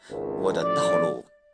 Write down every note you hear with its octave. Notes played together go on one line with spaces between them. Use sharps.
G#1 C#2
A1 A2 F3 D5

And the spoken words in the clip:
我的道路。